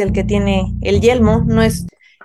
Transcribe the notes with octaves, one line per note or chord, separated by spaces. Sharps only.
A#1 F2 G#3
F1 F2 A3 A#3
D1 G#1 C#2 F3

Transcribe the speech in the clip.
el que tiene el yelmo, no es